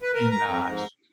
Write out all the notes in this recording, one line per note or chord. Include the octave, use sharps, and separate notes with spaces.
B4
A#4
A#5
F2
G#2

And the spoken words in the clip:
en, las,